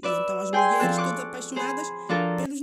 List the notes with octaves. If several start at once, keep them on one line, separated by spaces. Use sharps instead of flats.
B4 D5 E5
G#4 G5 G#5 C6
F3 C4 A4 F#6
C#6 D6 F#6
G#4 C5 B5
F3 D4 F4 A4 A#4